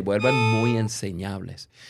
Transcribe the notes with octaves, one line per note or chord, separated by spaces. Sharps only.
A4 D#6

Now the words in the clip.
vuelven muy enseñables.